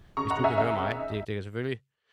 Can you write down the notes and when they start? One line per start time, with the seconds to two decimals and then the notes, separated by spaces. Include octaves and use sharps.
0.17 C#3 A#5 C#6
0.30 F#5 A#5
0.37 C#3
0.44 E5 G#5
0.58 C#3 E5
0.78 C#4
0.99 D#4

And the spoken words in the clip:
hvis du kan høre mig. Det, det kan selvfølgelig